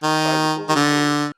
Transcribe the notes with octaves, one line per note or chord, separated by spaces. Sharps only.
D#3
D#3
D3